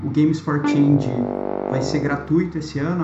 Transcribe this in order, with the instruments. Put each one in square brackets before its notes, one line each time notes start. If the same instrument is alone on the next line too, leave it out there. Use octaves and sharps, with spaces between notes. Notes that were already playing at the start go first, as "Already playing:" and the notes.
[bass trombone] G1 [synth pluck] D4 A5 D7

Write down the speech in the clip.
o Games for Change vai ser gratuito esse ano,